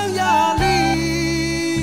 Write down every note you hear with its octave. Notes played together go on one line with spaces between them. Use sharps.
A5
G5